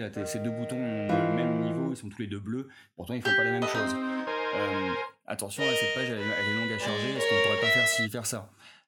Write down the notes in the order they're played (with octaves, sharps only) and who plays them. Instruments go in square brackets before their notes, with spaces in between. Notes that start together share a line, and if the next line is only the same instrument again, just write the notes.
[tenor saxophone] D#3
[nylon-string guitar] E3 F4 C5
[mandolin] G4
[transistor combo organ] A4 B4 [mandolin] D#5
[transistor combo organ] C4 [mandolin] D#4
[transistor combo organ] A#4 C5 G#5
[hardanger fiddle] A#4 D#5
B4
G#3 D5
A#4 C#5
E5